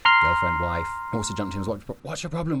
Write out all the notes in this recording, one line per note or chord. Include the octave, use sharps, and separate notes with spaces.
A#5 C6 F6 C7